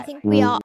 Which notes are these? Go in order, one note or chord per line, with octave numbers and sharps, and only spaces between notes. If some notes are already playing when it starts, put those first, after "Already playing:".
G#2